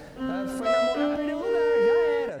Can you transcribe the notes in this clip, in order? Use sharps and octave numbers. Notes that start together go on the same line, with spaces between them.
C4
E5
D4
A#4